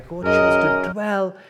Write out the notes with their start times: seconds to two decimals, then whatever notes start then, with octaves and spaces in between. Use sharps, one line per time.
0.24 F#2 G#4 A#4 D#5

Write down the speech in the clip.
God chose to dwell